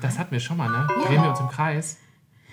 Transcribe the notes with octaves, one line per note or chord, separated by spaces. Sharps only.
D6 F#6
F#4 D5 B5
C#5 A#5
F#5 G#5 C#6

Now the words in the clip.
das hatten wir schon mal, ne? Ja. Drehen wir uns im Kreis.